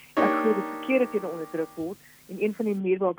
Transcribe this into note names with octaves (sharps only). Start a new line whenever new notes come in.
A#3 D4 D#4 G4 C#5